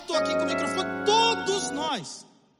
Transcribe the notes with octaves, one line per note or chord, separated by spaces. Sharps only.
G#2 F#3 C#4 D#5
E5
F#5
F#2 E3 B3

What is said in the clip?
estou aqui com o microfone, todos nós